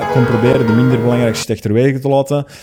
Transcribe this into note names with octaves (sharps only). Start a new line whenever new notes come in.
F#1 G#4
B4
A#4
F2
B4
G#2 A#4
D#3 A#4
C#3
F#1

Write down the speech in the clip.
Ik ga proberen de minder belangrijke shit achterwege te laten.